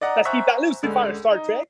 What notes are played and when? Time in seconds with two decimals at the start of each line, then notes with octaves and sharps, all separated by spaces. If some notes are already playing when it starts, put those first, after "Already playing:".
0.01 D5 D#5 F#5 A#5
0.25 C5 E5 G#5 A#5 C#6 F#6
0.83 C#2 D3
1.30 D#4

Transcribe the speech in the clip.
Parce qu'il parlait aussi de faire un Star Trek.